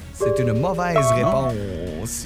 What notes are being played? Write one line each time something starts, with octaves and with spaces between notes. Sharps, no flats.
G4 G#4 D5
E5 C#6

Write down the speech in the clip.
C'est une mauvaise Non. réponse.